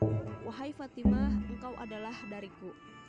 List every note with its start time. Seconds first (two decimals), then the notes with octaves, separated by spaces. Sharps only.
0.02 A2
1.05 C#2